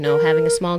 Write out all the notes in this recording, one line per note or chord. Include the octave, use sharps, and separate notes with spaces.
A#4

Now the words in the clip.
know, having a small